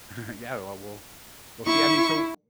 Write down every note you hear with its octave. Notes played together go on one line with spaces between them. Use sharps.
E4 C#6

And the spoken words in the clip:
yeah, well, we'll we'll see. I mean, so